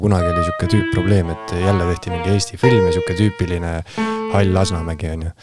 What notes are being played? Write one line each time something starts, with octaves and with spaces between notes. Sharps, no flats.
D#5
E4
A2
F#3
A#3
A#4
A3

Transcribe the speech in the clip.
kunagi oli sihuke tüüpprobleem, et jälle tehti mingi Eesti film ja sihuke tüüpiline hall Lasnamägi onju.